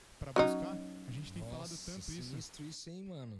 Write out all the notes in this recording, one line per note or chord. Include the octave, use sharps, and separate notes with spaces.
F#3 C#4 D#4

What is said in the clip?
para buscar? A gente tem falado Nossa, tanto isso, sinistro isso, hein, mano?